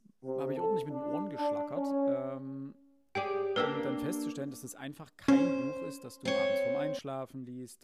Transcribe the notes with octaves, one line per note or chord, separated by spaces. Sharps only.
C3
A4
D4
D4
C#4
G4 G#4 D5 G5
A#3 D4 G4 B4 E6
C#4 C5
C4 C#5